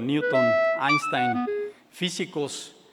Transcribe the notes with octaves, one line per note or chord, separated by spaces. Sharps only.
B4
E5
D6
E6
F#5
B3
G#4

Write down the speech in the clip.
Newton, Einstein, físicos